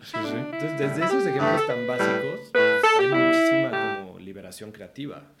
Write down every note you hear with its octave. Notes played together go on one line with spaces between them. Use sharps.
E4
B2 A3 D4
E4
A2 G3
E4
G4
G2 E3 A3
G4
A4
B4
A2 G3
A2 A3 B4
A4
G4
B2 G3 E4
A2 A3 G4